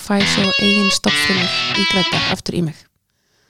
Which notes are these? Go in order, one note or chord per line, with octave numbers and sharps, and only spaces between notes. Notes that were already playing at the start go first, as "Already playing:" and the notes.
E2
C#5
D3
B2 E5
E4
A2 C#4